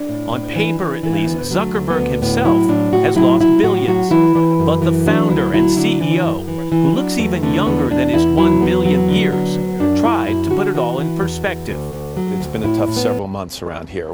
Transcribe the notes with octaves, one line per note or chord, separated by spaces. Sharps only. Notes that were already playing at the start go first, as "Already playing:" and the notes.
Already playing: D4
A2
A2
E3
E3
E3
D2 B3
F#3
A3
D2
B3
D2
A2 B3
F#3 E4
A2 D4
A2 F#4
F#3 E4
F#3 E4
A2 F#4
F#3 F#4
E3 E4
E3
F#2
E3
F#3 D4
D2 E4
F#3 E4
D3 E4
E3
F#2
E3
E3
F#3 D4
E2 A3
D3 A3
E2 B3
E2 D4
E2 E4
F#3 E4
E2 B3
F#3
D3
F#3
D2
F#2 D4
F#2 E4
F#2 E4
D3 F#4
E3 F#4
E3
E2
E2
D2
D2
F#3
D2
A2 E4
A2
B3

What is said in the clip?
On paper, at least, Zuckerberg himself has lost billions. But the founder and CEO, who looks even younger than his 1 billion years, tried to put it all in perspective. But it's been a tough several months around here.